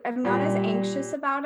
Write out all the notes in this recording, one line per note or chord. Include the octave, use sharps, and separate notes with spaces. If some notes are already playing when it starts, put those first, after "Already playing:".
A#2 G3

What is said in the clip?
I'm not as anxious about